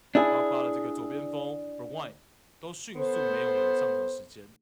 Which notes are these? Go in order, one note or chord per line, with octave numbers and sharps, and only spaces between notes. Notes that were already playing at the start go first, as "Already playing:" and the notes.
D4 E4 G#4
B3 A4 C5